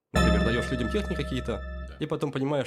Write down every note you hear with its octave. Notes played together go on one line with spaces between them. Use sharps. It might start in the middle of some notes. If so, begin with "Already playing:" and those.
C2 F3 D#5 E6 A6